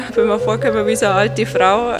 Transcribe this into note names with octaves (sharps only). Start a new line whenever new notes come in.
A#4
B4
C#5
B4
C#5
B4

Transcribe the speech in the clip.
Ich bin mir vorgekommen wie so eine alte Frau.